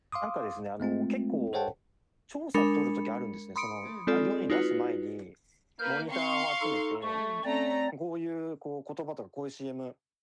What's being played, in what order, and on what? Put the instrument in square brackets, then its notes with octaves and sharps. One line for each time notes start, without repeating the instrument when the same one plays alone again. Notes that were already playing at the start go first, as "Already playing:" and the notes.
[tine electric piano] F5 C6 D6 D#6
G#3 A3 C4 F4
A4 C5 C#5 F#5 G5 A5
[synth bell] G#3 D4 A#4 B5 C#7
B5 C6 D#6 C#7 D7
G#3 C4 F4 A4 D5
D#4 F4 F#4 B4
[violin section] A#3 B4 [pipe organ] F6 G6
[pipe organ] C4 [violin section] F5 C6 C#6
[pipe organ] D#4 A4
[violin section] A3 [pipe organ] C#6
[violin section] A3 C#4 A#5 [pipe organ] C4 D5